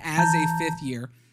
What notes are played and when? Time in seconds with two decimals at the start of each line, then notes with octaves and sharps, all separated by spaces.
0.18 E3 A5 A#5 G6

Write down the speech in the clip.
as a fifth year